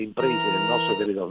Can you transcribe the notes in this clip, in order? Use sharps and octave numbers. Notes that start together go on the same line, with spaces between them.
E3 A#4 A#5 F6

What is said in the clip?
imprese nel nostro territorio,